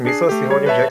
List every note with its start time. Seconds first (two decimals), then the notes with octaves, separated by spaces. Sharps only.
0.05 D4 G#4 C7
0.29 A3 G4
0.50 G3 C#5 G#6
0.66 B4 C#5 E5 A5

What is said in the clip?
myslel si, hovorím, že jak